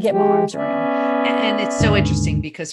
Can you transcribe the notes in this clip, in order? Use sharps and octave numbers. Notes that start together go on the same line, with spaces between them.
G#3 G4
B3 C#4 D5 E5
D#2 G#2 D3